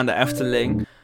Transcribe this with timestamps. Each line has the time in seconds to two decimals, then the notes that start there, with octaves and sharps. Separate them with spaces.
0.23 B2 D4 D5 D6 G6 G#6
0.37 B4 D5
0.52 G#4 B4 C5
0.64 E2 A#2 F#3 A3 D4 D#4